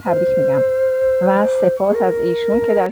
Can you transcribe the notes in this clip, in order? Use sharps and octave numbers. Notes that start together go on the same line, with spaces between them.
C5
G#4
A#4